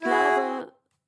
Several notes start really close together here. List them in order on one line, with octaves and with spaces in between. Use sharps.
E4 F#4 G#4